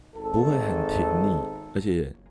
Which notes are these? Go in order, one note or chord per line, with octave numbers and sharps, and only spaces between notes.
G#1 A4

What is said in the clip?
不会很甜腻，而且